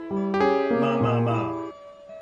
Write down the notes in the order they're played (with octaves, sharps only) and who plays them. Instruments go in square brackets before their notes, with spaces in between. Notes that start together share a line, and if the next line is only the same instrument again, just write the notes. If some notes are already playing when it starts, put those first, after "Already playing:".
Already playing: [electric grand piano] E4
[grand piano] G3
[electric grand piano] G4
[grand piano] C#4 [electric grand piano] G#4
[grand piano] A#3
A#2
E4